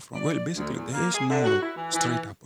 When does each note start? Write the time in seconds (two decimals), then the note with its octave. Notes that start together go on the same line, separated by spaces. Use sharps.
0.15 D5
0.56 D2
0.73 E2
0.92 A#3
1.13 G#4
1.29 D3
1.44 F#4
1.61 E4
1.76 E3
1.93 E3